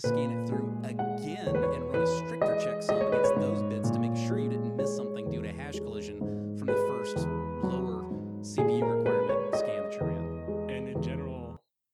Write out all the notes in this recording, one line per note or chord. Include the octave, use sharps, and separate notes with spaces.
A#2 B4
G#3 G#4
G#3 F#5
E2 C#5
B4
C#5
E3 B4
G#3 D#5
G#3 D#5
C#5
B4
C#5
G#2
A#2
G#3
G#3 C#5
E2
G#3
G#2
G#3 B4
E2
F#3
G#2
A#2 G#4
A#4
G#3 B4
C#5
G#3 D#5
E2
G#3
E2